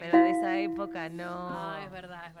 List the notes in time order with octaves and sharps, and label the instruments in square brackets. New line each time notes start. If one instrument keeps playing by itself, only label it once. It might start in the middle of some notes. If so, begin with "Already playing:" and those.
[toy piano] E4 F#4 D5 F5